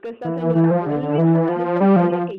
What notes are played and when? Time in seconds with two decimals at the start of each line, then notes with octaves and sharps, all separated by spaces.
0.24 E3
0.55 E3
0.71 F3
0.86 D3
1.02 D3
1.18 E3
1.49 F3
1.80 G3
1.96 F3
2.12 F3